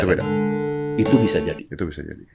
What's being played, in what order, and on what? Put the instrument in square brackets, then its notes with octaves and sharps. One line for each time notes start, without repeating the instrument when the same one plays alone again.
[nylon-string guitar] D3 [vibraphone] G#3 A4 A#4
[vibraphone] A4
[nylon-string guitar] A3 C#5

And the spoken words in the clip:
Itu beda. Itu bisa jadi Itu bisa jadi.